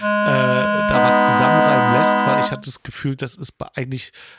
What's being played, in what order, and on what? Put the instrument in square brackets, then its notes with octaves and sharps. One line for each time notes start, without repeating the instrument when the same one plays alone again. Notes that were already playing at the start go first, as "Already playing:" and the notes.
[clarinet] G#3
[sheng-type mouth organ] B3 D#4 B5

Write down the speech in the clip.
äh, da was zusammenreimen lässt, weil ich hatte das Gefühl, das ist eigentlich